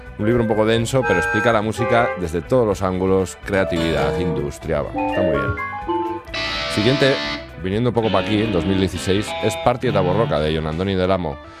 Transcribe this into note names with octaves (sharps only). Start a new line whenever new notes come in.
C5
A#4 G#5 E6 G6
G4 C5 G#5
D5 E5
F#3 D4 E4
C3 E3 A#4
D4 C5 F#5 G5 A5 D#7
E4 C#5 D#5 A6 A#6 F7
D4 G#4 D5 C#6 F6
C6 C#6 G#6 C7
G#5
E4 F4 A5 C6 F#7
D4 E5
F#3 C#4
F#2 D#4
G3 C4
E5 G#5
D2 D3